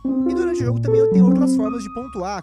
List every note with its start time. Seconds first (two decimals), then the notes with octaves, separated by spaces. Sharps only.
0.05 C4
0.26 F4
0.60 A#2
0.88 A4
1.12 F#3
1.27 C4
1.65 D#6